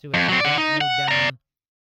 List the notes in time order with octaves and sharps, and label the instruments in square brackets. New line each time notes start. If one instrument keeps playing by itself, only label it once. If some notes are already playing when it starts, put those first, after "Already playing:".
[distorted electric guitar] F2
F#3 C4
D5 F#5
D#4
F#5
D5 A#5